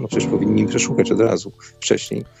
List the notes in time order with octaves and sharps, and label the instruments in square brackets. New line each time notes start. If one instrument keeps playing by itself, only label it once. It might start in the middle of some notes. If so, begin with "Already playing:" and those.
[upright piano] E2 C#3 F#3 [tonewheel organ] A#3